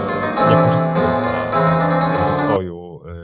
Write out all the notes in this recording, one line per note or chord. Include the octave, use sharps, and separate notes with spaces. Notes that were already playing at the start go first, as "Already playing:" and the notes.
Already playing: G2 D#3 F#3 A#3
F4
D#4
C3 E3 A3 C4 C#4
D4
E4
A2 F3 G#3 B3
F4
C#3 E3 G#3 C4 E4
D#4
D4
C4
C#4
F#2 D3 F3
D4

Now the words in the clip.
niekorzystne dla, dla rozwoju